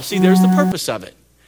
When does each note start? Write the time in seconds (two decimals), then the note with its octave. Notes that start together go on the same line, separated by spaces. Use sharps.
0.13 F#3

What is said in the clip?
See, there's the purpose of it.